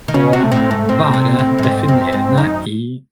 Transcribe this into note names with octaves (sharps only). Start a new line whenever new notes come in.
D#3
C#3 C#4
C3 F#4
A3
A2 C4
G#2 A3
A2 C4
C3
A2
F#2
G#2
F#2
G#2
F#2 D#4